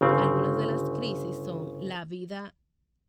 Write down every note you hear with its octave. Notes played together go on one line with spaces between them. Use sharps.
G1 C#3 C4